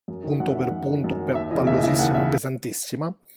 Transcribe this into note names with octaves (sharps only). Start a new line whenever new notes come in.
F#2
D#3
F#2 F#5
E5
D#3 F#5
F#2
D#3
F#2
D#3
D#2 E5
C#3 E3 D#5
D#2 E5
D#5
C#3 E3 E5
D#2 F#5
C#3 E3 E5